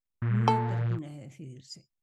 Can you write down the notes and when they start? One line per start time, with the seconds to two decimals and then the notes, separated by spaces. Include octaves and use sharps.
0.22 A#2
0.48 A4